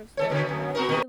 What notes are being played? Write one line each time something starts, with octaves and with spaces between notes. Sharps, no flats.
E3 A4 C#5
B2 D3
F#2
B3 F#4 A#4
A#2 D#3 B3